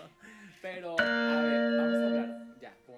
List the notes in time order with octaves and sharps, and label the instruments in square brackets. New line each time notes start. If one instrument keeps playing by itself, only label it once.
[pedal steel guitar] A#3 F#6 [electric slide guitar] D5